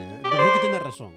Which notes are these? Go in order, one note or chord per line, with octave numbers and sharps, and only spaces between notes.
G4
D5
C5